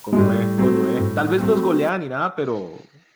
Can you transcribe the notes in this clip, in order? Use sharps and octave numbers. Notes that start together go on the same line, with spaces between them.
G#3
A2 G3
F#3 A3 C4
A2
F#3 A3 C4